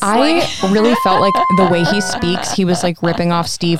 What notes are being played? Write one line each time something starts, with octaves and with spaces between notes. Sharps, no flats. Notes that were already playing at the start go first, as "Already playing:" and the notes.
D#4 E5 G5 G#5 D#6
A3 C#4 G4 C#5
D#4 A4 D#5 B5 C#6
C6
C3 F#3 B4 F#5
A#3 B3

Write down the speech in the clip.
I like, really felt like the way he speaks, he was like ripping off Steve